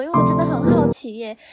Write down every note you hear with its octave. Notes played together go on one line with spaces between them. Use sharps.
D2 C3 F3 A3 D4 C6 D6
E2 B2 G3 A#3